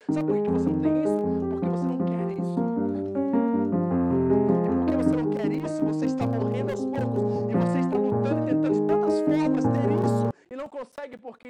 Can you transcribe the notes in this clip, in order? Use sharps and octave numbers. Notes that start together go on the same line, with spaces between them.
D#3
G#3
F2
D#3
D#4
G#3
F2
G4
F3
C4
F3
G4
F3
A#3
G2
G3
C#4
A#3
G2
F3
F2
C3
G#3
F3
F2
D#4
D#3
G#3
D#3
D#4
D#3
C4
A#2
G#3
G4
C4
A#2
G#3
A#2
F3
C4
G#3
A#2
D#4
D#3
G#3
G#4
D#4
D#3
C4
A#2
G#3
A#2